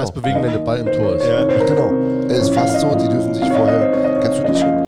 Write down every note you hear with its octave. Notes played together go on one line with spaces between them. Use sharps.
F5
D#2 D#3 D#5
D#2 D#3 C5
C#5
C#5
C2 C3 D#3 C#5
C5
A#4
C5
C2 C3 D#3
C5
A1 A2 F3 C#5
F5
F5
D#5
A1 A2 F3 D#5
C2 C3 D#3 F5
C#5
D#5
D#5
C5
C2 C3 D#3 C#5
D#5
C#5
F#1 F#2 F3 D#5
D#5
F5